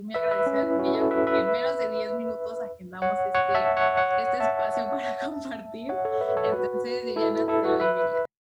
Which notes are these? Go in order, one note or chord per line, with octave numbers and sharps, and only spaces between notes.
B4 E5
B4 E5
C#4
E4
C#4 F#4
E4 A4
B4 E5
B4 E5
C#5 F#5
C#5 F#5
E5 A5
C#5 F#5
C#5 F#5
E5 A5
C#5 F#5
A4 C#5
B4 E5
A4 C#5
F#4 B4
E4 A4
E4 A4
F#4 B4
B4 E5